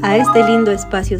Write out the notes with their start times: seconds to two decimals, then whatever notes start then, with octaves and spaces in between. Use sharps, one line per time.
0.03 B5
0.11 E5
0.18 G#5
0.26 D#6
0.34 F5